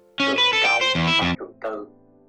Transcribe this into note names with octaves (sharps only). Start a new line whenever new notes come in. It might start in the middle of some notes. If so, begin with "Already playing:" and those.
C#4
B4
A4
G5
C5
E2
E4
F2